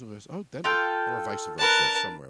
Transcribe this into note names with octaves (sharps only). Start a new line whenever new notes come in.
F4 A4 G5
D4 A#4 B4 A5